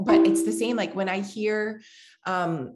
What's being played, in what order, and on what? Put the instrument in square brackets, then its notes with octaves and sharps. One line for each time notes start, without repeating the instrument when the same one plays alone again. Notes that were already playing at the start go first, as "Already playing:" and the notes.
[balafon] E4 G4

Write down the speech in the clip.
but it's the same, like when I hear um,